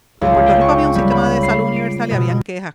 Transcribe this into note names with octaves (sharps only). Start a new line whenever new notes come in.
C#2
G5
C#6
G3
B5
C7
D7
B2